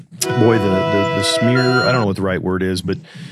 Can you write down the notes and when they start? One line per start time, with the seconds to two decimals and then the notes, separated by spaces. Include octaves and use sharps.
0.21 E4 F#4 B4
0.71 E5
1.55 F#4 F6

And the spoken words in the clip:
boy, the, the, the smear, I don't know what the right word is, but